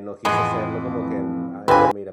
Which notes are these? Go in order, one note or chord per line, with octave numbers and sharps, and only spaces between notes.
F2 A2 E3 G#3 B3 G#4 D#5
G1 C#2 D3 C4 B4 G#5